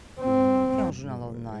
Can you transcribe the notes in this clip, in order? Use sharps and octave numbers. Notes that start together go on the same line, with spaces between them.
C4